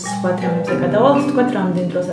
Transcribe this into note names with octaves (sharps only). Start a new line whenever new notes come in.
A#2 G3 G#5
A#4 B4 D5 G#5
C#3 F#3 B3 C4 D#4 G4
B3 C#4 D4